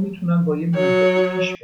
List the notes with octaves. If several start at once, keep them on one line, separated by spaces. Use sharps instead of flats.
F#3 C#5